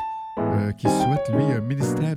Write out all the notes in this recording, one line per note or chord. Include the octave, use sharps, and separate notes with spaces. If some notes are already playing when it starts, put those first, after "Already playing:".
Already playing: A5
A2 E3 G#3 B3
D#3 G3 C4 D#4 G#5
G5
C#5
D#3 G#3 C#4
B2 F#3 A#3 D4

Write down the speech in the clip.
euh, qui souhaite, lui, un ministère